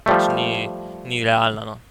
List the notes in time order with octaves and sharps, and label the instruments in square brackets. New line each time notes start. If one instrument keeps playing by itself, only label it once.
[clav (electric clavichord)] F3 G3 A3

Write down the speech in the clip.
pač ni, ni realna. No.